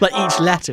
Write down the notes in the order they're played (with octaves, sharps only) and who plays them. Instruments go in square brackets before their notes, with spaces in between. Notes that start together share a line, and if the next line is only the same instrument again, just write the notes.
[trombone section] A2 F#3 A3 C4 D4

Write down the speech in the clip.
like each letter.